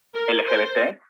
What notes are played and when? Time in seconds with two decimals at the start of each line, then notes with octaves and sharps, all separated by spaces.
0.13 A#4
0.47 C5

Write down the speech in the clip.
LGBT.